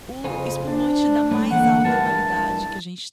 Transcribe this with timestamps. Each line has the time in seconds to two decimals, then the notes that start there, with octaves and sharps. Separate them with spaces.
0.24 F2 C#3 C5 G#5
0.67 D4
1.31 A3 C#5
1.51 D3 E3 A#3 F#5
1.85 G2 G#3 E4 A#4 A5